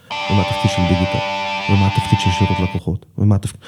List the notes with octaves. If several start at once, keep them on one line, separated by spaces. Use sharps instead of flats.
G2 D4